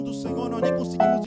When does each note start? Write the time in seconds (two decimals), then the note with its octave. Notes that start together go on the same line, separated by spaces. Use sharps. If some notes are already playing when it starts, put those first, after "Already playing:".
Already playing: C#3 G#3
0.26 F2
0.62 F3 C5 D5
1.00 G#3 E5 F#5